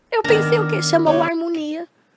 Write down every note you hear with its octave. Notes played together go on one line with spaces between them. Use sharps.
D#3 B3 D4 A#4 A#5
B3 D#4 G4 C#5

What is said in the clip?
Eu pensei o quê? Chamou o harmonia.